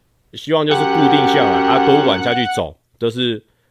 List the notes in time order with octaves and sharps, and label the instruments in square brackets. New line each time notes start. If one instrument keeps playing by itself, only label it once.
[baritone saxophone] F#2 [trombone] G4 [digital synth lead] F#5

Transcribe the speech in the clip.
希望就是固定下来啊，多管下去走，就是